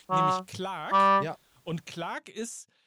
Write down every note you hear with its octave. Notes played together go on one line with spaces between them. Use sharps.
F#3
G3